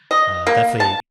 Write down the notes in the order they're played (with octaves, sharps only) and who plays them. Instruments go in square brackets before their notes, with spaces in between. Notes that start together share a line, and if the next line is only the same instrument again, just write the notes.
[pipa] D#5
A#3
A5